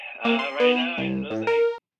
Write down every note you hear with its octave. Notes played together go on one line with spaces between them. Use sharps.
A#3
C6
B3
C2
A2
A#4